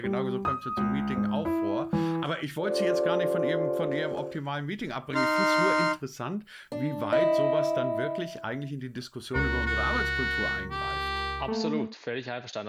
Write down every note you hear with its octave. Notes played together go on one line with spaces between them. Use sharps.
G3
D#6
C#2
G#2
E4
E3
C#4 F4 G4 A4 C5 D5
D#4 C6 F6
D4
E4 D#5
C#2 F#4 A#4
F#4
G4
A3 A#3